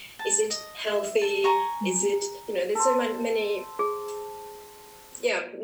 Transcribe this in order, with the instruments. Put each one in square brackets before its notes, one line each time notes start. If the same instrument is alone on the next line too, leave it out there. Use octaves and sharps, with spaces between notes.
[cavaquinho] A5
D#5
E5
A4
G#5 A#5 C#6
[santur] A4 C5
[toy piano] G#4